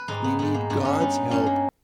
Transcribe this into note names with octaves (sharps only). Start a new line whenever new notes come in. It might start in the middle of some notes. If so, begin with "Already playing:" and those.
Already playing: B4
G#2 G3 D#4
B3
G#2 G3 B3
A#3
G2 G3 B3
C#4
G2 G3 D#4
G2 G3 C#4
A#3